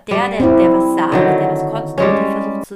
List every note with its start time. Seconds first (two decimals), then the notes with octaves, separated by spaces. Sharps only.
0.11 G3
0.40 C4 E4
1.12 D3 D#3 F#3
1.98 G3 G#3 C#4